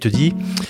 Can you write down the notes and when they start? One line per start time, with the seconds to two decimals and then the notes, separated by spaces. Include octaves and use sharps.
0.14 F#3 A3